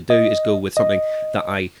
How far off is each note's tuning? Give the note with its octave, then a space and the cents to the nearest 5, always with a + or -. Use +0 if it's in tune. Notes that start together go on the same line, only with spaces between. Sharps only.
D#5 +0
D#5 -5